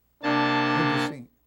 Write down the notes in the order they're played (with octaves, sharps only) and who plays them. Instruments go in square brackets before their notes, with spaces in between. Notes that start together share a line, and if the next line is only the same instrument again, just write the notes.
[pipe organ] C3 A#3 A5 [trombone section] D4